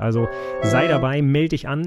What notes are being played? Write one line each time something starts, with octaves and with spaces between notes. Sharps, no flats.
C3 C#5
E3 E5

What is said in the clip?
Also sei dabei, melde dich an.